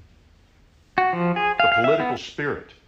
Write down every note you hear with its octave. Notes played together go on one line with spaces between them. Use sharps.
F#4
F3
G#4
F5
F5
E5
B3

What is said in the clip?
The political spirit,